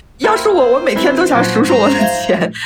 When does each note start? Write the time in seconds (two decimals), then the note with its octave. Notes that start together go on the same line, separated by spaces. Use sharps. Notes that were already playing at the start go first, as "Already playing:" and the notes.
0.24 A#3 C4 E4
0.57 C5
0.95 E3 C4 E4 E5
1.33 A#2 F3 F#3 F#4 G#6
1.65 G#2 C5 A#5
1.99 E5 F5 G#6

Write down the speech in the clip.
要是我，我每天都想数数我的钱。